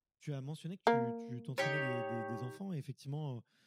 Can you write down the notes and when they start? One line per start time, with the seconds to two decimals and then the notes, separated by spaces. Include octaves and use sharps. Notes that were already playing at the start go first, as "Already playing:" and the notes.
0.87 A#3
1.58 D#4 G4 C#5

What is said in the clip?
Tu as mentionné que tu, tu t'entraînais des, des, des, enfants et effectivement,